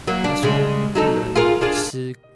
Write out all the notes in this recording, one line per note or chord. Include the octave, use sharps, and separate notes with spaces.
F#3 A#3
D4
C#3 G3 G#3
F#3 D#4 A4
F4 G#4 A#4
D4 F4 G#4